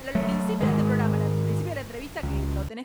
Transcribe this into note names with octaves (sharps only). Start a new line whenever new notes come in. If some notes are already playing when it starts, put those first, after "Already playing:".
F#3 A3
G#2 D#3 G#3
C#2